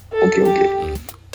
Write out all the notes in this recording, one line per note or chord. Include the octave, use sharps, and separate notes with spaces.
A4
G4